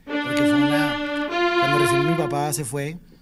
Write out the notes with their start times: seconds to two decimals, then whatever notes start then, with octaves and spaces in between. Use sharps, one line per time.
0.10 D4
1.32 F4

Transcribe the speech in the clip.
Porque fue una... Cuando recién mi papá se fue,